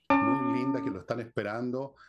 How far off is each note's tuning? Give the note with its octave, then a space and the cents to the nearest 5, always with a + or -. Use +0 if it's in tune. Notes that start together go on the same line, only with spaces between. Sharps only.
C#4 +5 A5 +40 D6 +30